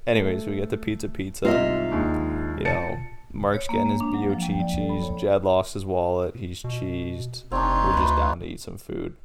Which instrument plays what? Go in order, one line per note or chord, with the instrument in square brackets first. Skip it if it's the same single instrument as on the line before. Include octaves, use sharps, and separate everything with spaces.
[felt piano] A3
[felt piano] C2 G#2 [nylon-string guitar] F4 D#5 E5
[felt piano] D#2 G#3 D4
A5 A6 C#7
[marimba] C#5
A#3
G#3
D4
F#3
F3
G5
D5
A4
B5
C#5
[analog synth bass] B2
[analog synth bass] F1 [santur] C4 D4 [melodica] D#4 F4 C#5
[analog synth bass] D2 [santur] B4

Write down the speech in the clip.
Anyways, we get the pizza pizza. You know, Mark's getting his bo cheese. Jed lost his wallet. He's cheesed. We're just down to eat some food.